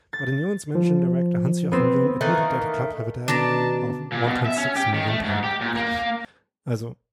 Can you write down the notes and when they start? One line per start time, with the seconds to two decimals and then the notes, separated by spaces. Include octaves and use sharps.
0.13 A6
0.75 F3
1.72 B3 C4
2.21 D#3 E3 A3 A#3
3.28 B2 D3 D#3 C#4 D4 A5 A#5
4.12 A#2
4.27 B2
4.46 E5
4.57 C#4
4.76 G4
4.94 D#3
5.07 A3
5.24 G#2
5.44 G4
5.61 A#2
5.76 A#3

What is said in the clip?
but Union's managing director Hans-Joachim Jung admitted that the club have a debt of 1.6 million pound. Also,